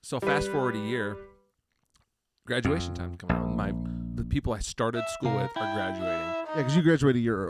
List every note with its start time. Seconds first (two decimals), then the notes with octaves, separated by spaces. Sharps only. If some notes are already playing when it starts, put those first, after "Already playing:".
0.22 G3 B4
2.65 F2
3.29 A#1
4.95 E5
5.25 C3 A#4 F5
5.56 E4 G5
6.01 E5
6.47 D#4